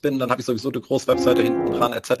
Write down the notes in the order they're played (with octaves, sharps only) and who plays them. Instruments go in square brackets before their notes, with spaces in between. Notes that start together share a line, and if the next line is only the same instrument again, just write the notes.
[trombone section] C4 C#4 [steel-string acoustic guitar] F4 G4
[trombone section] G#1 C#2 E3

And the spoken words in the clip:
bin, dann habe ich sowieso eine große Webseite hinten dran, etc.